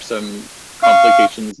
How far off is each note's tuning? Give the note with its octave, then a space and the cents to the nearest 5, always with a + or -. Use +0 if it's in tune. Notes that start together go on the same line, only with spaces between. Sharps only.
F5 -15 C#6 +0